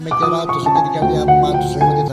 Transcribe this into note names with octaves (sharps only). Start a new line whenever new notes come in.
D6
F3 D#6
C#6
C#3 A5
G#5
D2 G5
F#5
F3
G5
D3 G#5